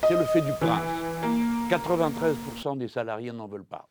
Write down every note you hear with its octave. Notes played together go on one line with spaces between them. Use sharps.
D#5
E3
A#3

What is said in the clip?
C'est le fait du prince. 93% des salariés n'en veulent pas.